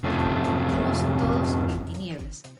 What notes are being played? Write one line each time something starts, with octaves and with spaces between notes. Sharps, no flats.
F2 C3 F3 A3 C#4